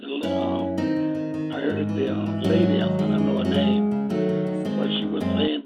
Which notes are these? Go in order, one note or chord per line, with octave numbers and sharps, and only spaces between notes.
F#2 C#4 E4
F#2
F#2
D#3 C4 D#4
D#3
D#3
D#3
D#3
G#2
E3
G#2
E3
G#2 F#3
G#2
D#3
F#2 G#3
E3
F#2
F#3
C#3 G#3
E2
C#3
D#3 F#3 A3
D#3
D#3
D#3 G#3 C4
E2
E2
F#2 G#3 C4